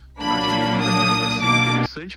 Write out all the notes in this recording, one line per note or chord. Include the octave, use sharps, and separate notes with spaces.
A#2 F#3 A#3 D4 B5
D#6
B2 A#3 D4 D6